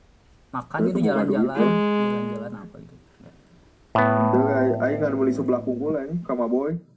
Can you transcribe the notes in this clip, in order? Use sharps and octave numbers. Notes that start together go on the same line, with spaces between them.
G#3
A2 B3